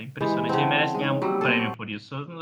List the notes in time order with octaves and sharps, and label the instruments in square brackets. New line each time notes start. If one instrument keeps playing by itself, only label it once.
[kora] E3 G#3 [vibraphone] G4 G#5
[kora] C#3 C4 [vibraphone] F#5 A5
[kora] G#3 [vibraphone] D#4 C#5
[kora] F#3 G3 [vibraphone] A#3 E6
[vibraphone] A#3 B3 [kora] A4 C5
[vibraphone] F#5 C#6